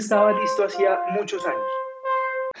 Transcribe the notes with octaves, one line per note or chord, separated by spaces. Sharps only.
C5
F4
C5
C5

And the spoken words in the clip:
estaba listo hacía muchos años.